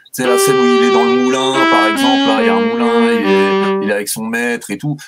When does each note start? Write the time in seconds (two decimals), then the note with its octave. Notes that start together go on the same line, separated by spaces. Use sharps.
0.25 G4
1.54 E4
1.98 C#4
2.40 A#3
2.83 A#3
3.25 G3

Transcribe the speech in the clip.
C'est la scène où il est dans le moulin, par exemple. Là, il y a un moulin, il est, il est avec son maître et tout.